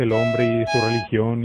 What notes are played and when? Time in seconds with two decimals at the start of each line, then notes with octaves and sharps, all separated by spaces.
0.11 E5
0.68 G#5